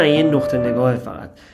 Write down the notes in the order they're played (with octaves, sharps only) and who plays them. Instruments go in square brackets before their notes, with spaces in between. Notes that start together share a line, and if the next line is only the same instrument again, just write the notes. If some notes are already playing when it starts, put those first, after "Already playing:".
Already playing: [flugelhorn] D5
[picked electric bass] B2 B3 D4
E2
B2 B3 D4